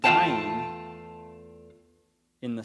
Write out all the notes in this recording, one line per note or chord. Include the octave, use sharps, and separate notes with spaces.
E2 A3 F4 F5 G5 A5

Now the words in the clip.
dying in the